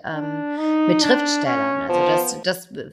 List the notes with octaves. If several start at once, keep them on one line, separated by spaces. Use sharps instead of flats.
D4
D#4
D4
C#4
F3 B3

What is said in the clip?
ähm, mit Schriftstellern. Also das, das